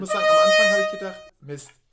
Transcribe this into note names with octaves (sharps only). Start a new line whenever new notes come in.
D#5